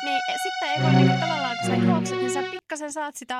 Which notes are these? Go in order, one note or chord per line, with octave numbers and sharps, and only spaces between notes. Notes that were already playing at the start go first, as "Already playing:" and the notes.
Already playing: F#5
C3 F#3
F5
A#2 F#3
F#4